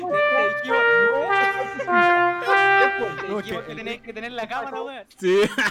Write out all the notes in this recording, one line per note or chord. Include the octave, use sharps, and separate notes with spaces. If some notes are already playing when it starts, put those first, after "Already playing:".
D5
A#4
G4
F4
G4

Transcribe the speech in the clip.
webcam, no participa. Te dijimos que el- tenés que tener la cámara, weón. Sí.